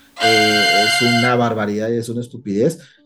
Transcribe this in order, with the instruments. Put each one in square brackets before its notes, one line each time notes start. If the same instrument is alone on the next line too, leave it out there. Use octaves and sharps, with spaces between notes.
[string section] F5 F#6 G6 C7